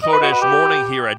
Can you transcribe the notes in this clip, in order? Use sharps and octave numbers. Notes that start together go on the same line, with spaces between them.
D#5
B4
F#4
B4
G4